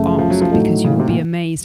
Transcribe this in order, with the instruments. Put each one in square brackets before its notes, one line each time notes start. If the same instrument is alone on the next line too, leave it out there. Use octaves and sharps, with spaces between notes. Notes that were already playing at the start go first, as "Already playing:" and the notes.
Already playing: [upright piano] F#1 F#2 C#3 A3
[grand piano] F3
F#3
F3
[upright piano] A2 F#3 A3 D#4 A4
[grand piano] C#3
A#2
C3
A#2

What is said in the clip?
ask because you will be amazed